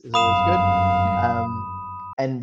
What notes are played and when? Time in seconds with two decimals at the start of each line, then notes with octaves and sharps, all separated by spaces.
0.14 G1 F#2 F5 B5 D#6 E7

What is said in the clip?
is always good Mhm. um, and